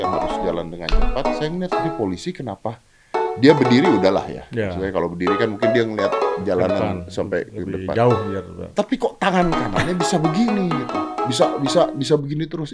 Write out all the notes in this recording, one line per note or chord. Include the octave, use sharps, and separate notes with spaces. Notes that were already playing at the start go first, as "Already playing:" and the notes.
F#4
E4
D#4
A3 C#4
A3
B3
B3 D#4
E4 G#4
F#4 A4
A4
B4
F#4 A4
F#4 A4
G#4 B4
C#5 E5
C#5
D#5
A4 C#5
G#4 B4
B4 D#5
A4 C#5
E4
B3 D#4
C#4 E4
E4 G#4
D#4 F#4
B3
B3 D#4
E4
D#4 F#4
E4 G#4
D#4 F#4
D#4 F#4